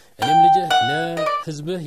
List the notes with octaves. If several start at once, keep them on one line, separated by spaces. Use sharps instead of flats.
G5
F#5
D#5
D5